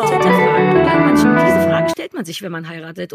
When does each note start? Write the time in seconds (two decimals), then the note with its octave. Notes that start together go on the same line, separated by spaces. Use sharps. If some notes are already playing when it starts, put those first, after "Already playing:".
0.03 D2 A4
0.12 F#4
0.20 D3 F#3 D5
0.30 B4
0.39 D2 A4
0.57 D3 F#3 F#4
0.75 E2 E4
0.87 E4
0.94 E3 D4
1.12 E2 A3
1.25 B3
1.31 E3
1.36 E4
1.49 F#2
1.67 E3